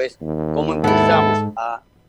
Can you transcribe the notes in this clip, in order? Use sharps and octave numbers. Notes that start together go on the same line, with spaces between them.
D#2
G#2 B3 E4 A4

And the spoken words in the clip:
es cómo impulsamos a